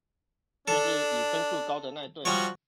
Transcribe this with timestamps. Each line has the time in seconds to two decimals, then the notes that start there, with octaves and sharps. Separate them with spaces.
0.68 D4 A4
2.25 F3 G3 F#4 C#5